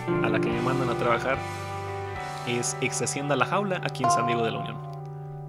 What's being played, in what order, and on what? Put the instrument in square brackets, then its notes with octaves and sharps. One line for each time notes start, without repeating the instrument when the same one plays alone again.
[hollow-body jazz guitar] D3 F3
[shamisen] F4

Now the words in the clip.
a la que me mandan a trabajar es ex Hacienda La Jaula aquí en San Diego de la Unión.